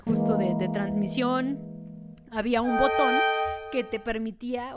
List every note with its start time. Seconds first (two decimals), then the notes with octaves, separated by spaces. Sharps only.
0.07 E3 G#3 A#3
2.66 A4 D#5 G5